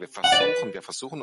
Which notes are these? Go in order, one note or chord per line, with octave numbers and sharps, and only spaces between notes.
F#5
D5
B4